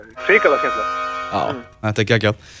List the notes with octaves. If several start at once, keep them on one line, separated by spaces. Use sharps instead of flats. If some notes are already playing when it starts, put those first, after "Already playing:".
C4 F#4 A#4 D#5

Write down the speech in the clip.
hrikalega skemmtilegt. Já, þetta er geggjað.